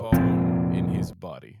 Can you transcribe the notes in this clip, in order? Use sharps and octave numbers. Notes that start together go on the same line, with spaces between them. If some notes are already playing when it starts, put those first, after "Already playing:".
F1 A#2 F3 C4